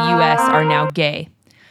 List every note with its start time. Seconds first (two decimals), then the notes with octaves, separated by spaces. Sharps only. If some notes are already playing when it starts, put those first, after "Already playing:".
Already playing: A#3
0.38 C4
0.53 A#4
0.69 C5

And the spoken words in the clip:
U.S. are now gay,